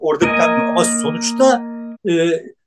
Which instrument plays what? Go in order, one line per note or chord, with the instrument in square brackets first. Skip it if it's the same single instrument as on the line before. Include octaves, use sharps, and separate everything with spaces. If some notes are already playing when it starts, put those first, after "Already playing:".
[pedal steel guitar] A#3 A#4 D#5 G#5